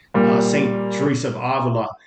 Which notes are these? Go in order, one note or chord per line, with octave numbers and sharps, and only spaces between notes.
A#2 G3 A#3